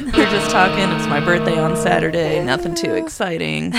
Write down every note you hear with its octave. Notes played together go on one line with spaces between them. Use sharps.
D#3 A3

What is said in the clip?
we were just talking. It's my birthday on Saturday. Nothing too exciting.